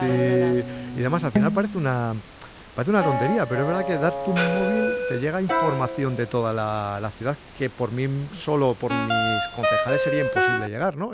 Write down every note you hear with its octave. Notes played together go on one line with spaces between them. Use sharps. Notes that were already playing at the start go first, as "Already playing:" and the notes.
B2 C#4
G#3
C#4 D5
C#3
B4
E4 C5 F#5
C#4
F5
D#5
C5
F#4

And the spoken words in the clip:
y, y demás. Al final parece una Parece una tontería, pero es verdad que dar tu móvil te llega información de toda la, ciudad que por mí solo, por mis concejales, sería imposible llegar ¿no?